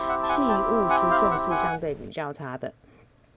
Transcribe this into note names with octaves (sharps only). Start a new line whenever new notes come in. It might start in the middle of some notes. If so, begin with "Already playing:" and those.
Already playing: C4 E4 G4
E5 F#5
A5
F#5 G#5
G5 A5
F#5 G#5
F5 G5
E5 F#5
F#5 G#5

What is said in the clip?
气雾输送是相对比较差的。